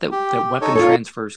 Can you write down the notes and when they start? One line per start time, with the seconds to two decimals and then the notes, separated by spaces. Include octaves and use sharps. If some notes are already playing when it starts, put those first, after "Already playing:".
0.12 G4
0.61 D#4 A4 C#5
0.75 F4 A4 C#5